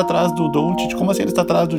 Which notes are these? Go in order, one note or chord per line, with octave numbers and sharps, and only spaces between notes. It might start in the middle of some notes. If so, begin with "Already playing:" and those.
Already playing: F4 F5 A#5
A#3
F4
A#3 G5
A#5
D#5 G5
F4 C5 F5
A#3 G4 C5
A#4
F4 G4 C5
A#3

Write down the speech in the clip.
atrás do Doncic, como assim ele está atrás do